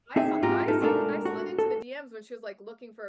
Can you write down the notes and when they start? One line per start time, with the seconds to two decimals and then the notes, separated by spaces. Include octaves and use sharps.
0.16 C4 D#4 G#4 E5 G#5
0.42 G#2 F4 G4 A#5
0.68 D#4 F4 A4
0.80 G#3 A3 B3 D4 A4 A#4
1.25 F#4
1.59 A4